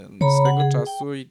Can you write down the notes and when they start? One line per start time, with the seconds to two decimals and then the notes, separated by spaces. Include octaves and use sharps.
0.21 C#3 C#5 A#5 B5
0.46 F#5
0.60 G#4
0.87 G5